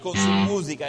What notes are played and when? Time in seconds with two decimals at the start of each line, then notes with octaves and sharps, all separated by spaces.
0.15 G2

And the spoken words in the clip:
con su música,